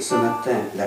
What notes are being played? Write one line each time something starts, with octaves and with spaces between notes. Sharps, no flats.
D4
D4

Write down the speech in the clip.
ce matin la